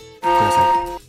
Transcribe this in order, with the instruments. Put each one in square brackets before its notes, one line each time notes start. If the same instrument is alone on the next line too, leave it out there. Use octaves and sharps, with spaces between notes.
[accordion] F3 [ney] A#5